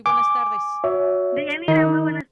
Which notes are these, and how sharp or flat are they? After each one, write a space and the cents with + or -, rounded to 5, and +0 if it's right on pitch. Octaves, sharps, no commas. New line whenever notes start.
G#5 +0 D6 +0
F#4 -15 C#5 +25 E5 +0
D#3 +0 D#4 +35